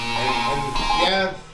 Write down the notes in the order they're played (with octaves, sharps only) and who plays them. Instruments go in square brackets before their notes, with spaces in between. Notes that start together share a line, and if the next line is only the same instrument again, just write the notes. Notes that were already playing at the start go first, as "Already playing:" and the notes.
Already playing: [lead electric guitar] A#2
[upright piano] A#5
G#5 C6
[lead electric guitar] A#3 [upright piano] C6
[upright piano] A#5
G#5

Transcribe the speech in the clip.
And and yeah,